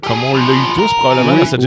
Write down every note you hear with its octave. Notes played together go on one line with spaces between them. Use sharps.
G4 G#4
E3 F3
A#4
E3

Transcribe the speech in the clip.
Comme on l'a eu tous probablement Oui, dans cette oui.